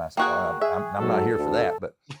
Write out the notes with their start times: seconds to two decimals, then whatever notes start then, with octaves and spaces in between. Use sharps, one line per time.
0.17 A#3 F#4 G#4 G5 C#6 F#6
0.61 G#4 E5
1.00 G#2 F#3 A4
1.37 D2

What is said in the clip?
I said, "Oh, I'm, I'm not here for that." But